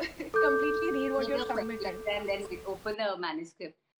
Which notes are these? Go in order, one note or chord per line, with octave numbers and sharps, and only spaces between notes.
A4 D6 G6